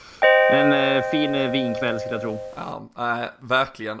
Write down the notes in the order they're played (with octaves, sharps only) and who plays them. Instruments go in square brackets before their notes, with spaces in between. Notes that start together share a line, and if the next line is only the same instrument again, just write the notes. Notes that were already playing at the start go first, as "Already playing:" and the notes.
[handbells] C5 D#5 G5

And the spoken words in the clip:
en eh, fin eh, vinkväll skulle jag tro. Ja, äh, verkligen.